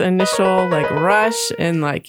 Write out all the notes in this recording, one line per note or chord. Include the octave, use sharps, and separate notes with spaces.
B4 D#5
A#4 C#5
B4
B4
A#4 C#5
B4 D#5
B4
B4
A#4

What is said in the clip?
initial like rush and like